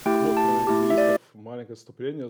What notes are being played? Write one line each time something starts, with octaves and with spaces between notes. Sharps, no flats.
A3 E4 G4 G5
A5
A3 E4 G4
E5
D5